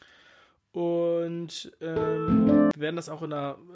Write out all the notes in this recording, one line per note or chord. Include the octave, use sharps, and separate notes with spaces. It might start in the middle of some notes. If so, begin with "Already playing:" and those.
A4
F3 A3 C4
D4 D5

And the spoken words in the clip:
Und ähm, wir werden das auch in einer